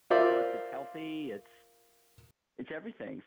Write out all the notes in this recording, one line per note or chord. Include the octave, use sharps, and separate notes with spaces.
F4 A#4 C5 D5 E5